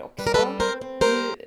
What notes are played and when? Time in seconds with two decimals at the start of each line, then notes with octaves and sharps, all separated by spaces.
0.19 G3 B4
0.27 A#4
0.34 A4 B4
0.39 G3
0.60 C4 A#4 C5
0.81 C4
1.01 G3 A#4 C5